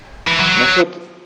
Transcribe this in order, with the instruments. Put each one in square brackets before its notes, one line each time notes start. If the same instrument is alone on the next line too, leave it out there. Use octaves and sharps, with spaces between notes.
[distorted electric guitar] E3
F#3